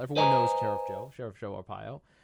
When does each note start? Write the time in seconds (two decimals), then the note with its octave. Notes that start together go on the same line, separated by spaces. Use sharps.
0.16 B4 C5 D#5 G#5 A#5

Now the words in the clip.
Everyone knows Sheriff Joe, Sheriff Joe Arpaio,